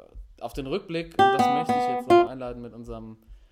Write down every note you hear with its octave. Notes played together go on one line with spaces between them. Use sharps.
G4
B3
B3
F4